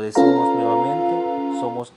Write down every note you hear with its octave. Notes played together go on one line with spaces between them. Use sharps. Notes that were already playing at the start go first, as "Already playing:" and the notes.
C#4 F4 A4 B4 F5 A#5